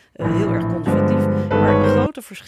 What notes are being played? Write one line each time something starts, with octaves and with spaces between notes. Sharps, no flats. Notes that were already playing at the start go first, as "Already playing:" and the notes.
A#1 A2 E3
G2 D3 F3 G#3 B3
G1 G2 D#3 G#3 B3 A4 B4
B4 C#5
A#4 C5